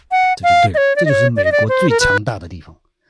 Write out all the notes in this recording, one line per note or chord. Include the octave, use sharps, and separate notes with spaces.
F#5
F5
D#5
C#5
D5
D#5
C#5
D5
D#5
D5
C5
A#4
B4